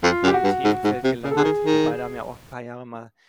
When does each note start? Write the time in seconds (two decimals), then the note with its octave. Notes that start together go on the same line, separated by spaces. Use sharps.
0.03 F2 F4
0.23 F#2
0.27 G4
0.34 F#4
0.44 G2
0.64 G#2
0.84 G#2
1.04 C3
1.24 C#3 G#4
1.31 A4
1.36 D3 G#4
1.44 D#3
1.65 D#3